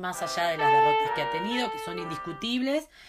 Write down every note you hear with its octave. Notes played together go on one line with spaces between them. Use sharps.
C3 E3 G3 G4
A4
A#2 G3 A#4
A4
C3 G3 G4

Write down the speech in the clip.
más allá de las derrotas que ha tenido que son indiscutibles